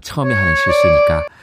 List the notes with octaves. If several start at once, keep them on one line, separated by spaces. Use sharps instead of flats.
C#5
D5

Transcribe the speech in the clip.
처음에 하는 실수니까